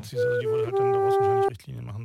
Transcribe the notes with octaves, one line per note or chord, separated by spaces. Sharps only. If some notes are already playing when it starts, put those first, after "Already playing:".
B4
A4
F4
G4